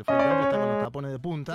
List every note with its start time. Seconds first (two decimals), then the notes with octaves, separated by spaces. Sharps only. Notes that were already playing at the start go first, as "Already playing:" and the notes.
0.08 C#4 D#5
0.19 D5
0.31 C5
0.42 C#5
0.53 G#3